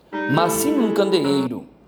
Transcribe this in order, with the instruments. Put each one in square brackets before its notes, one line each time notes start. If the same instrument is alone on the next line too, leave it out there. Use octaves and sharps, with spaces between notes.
[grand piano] G3 [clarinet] D#4
[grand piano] A3
[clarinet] E4
[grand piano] A3
G#3
F#3